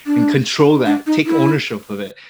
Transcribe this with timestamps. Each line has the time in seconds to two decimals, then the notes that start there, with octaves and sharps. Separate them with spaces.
0.06 D4
0.86 D4
1.07 D#4
1.26 E4